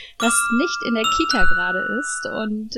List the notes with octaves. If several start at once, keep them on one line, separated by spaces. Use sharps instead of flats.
D6 F6 E7
E6 F7
F#6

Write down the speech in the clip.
das nicht in der Kita gerade ist. Und